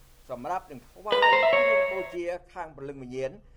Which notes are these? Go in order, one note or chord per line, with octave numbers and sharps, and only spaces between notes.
B4
A#5
C5
E5
C#5